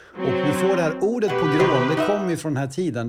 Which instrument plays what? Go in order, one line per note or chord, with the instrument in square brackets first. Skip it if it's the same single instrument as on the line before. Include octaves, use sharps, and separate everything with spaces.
[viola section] F#3 C4
[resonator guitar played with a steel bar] B2 F#5 [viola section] G4 B4
[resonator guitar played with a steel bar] C3 D#3 C5
D#4 F#4 E5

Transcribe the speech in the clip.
Och vi får det här ordet pogrom, det kommer ju från den här tiden.